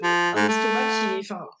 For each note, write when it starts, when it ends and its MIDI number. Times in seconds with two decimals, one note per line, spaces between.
0.03 0.30 53
0.36 0.45 44
0.48 1.17 57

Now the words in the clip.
un estomac qui est, enfin,